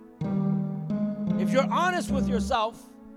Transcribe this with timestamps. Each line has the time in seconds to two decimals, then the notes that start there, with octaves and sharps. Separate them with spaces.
0.21 D#3 G3
0.90 G#3
1.27 F3 G#3
2.08 C#2 G3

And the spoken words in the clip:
If you're honest with yourself,